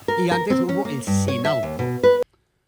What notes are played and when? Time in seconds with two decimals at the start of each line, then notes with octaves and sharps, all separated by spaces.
0.08 A#4
0.31 A#4
0.50 C4
0.69 C#4
0.85 A#3
1.07 G2
1.28 C#5
1.45 E5
1.63 D#2
1.79 B2
2.03 B4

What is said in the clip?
Y antes hubo el Sinalco.